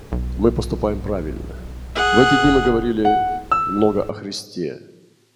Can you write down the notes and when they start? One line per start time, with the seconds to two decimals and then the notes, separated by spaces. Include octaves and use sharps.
0.12 B1
1.95 G#4 F#5
2.44 F#1
3.05 F#5
3.52 E6